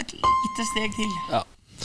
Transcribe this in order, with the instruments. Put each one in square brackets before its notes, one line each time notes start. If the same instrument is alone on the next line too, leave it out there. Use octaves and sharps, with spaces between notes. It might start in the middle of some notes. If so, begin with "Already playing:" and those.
[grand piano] C6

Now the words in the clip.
et lite steg til. Ja.